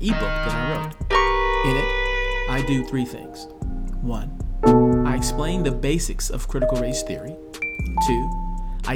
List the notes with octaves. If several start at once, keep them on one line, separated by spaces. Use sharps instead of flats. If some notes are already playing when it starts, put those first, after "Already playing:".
D#3 D#5
G4 A#4 B4 C#6
B2 A4
D#5
D7
A5